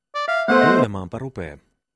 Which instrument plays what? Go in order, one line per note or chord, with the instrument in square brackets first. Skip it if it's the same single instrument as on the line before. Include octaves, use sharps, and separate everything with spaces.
[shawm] D5
[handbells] E5 [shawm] F5
[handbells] A3 B3 A4 [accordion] C5 [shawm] F#5
[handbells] D#5